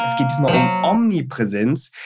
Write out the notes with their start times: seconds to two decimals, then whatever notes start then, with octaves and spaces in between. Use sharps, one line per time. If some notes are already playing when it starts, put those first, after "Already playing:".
Already playing: A#3
0.48 F3
0.53 F#3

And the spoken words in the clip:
Es geht diesmal um Omnipräsenz.